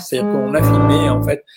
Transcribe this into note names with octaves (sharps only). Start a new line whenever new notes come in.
G#3
A1 D4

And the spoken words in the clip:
C'est-à-dire qu'on a filmé et en fait,